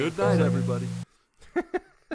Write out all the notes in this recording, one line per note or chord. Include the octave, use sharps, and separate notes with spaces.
A#2 F3 B4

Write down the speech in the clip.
Good night, everybody.